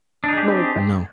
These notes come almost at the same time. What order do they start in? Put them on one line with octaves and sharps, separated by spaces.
D4 D#4 G#4 G4 C4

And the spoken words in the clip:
nunca. Não.